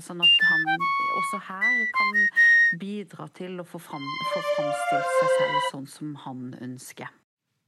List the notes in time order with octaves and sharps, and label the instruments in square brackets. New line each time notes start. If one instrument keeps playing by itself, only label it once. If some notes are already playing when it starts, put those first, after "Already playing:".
[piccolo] F7
A6
G5
C#6
B6
C6
A#6
A#6
[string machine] C6
D5
F5
C5
B5